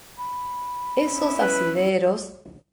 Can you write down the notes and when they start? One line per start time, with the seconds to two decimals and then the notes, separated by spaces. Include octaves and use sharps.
0.18 B5
1.04 B3 C#4 E4
1.42 B4